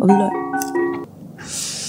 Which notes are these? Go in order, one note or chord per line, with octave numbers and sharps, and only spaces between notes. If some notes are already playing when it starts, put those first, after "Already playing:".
C#4 F#5 A#5
F4 G#4
C#4
F4 G#4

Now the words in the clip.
og hvidløg.